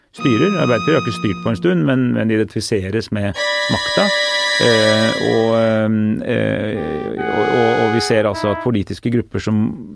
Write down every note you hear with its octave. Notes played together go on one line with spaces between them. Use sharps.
F3 A#3 D#6
D5 B5 G#6 A#6 B6
G4
G#4 F#5
D#4 E4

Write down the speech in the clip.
styrer. Arbeiderpartiet har ikke styrt på en stund, men, men identifiseres med makta. Eh, og, eh, og, og, vi ser altså at politiske grupper som